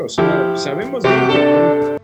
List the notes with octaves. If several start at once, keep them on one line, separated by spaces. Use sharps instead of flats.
F3 E4 G4
C3 A3 F#4 G4 C5
D4 A4